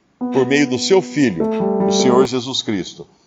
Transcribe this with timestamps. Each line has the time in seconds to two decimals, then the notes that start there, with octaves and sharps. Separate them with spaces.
0.21 B3
1.40 A3
1.60 G3
1.80 G3
2.00 A3